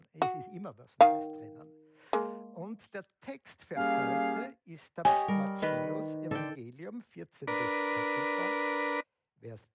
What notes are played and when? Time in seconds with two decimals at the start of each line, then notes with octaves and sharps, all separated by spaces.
0.22 F#4
1.01 D#3 F5
2.13 G#3 A#3
3.76 G3 A#3 C#4 G4 G#4 F5
5.05 G4 C#5 D#5 G#5
5.28 G3 A#4
5.62 D#3 B4
6.31 D3 A4 G5
7.48 D4 A#4 B4